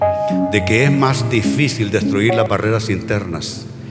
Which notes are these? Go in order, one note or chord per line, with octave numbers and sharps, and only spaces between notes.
F#2 D#5 G#5
F#3 C#4
F#2
F#3 C#4
A#2
G#3 C#4
A#2
G#3 C#4
C#5 F#5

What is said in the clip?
de que es más difícil destruir las barreras internas